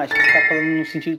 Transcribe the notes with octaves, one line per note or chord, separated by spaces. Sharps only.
A6 A#6 C7 C#7 D#7